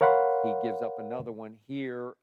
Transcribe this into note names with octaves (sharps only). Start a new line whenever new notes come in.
A#4 C#5 F5 F#5 B5 C6